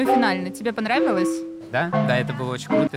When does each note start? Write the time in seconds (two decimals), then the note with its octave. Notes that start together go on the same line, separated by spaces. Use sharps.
0.05 C#4 G4 B4 C5 F#5 G5
0.95 E4 C5
1.17 E4
1.93 D3 G#3 E5 F5
2.70 G#3 C4 C#4 D#4 A4 D#5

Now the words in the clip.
и финально, тебе понравилось? Да, да, это было очень круто,